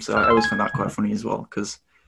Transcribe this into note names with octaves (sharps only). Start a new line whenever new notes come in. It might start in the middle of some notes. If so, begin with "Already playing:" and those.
F6
E6
C6
G#5
G#6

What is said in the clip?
So I always find that quite funny as well because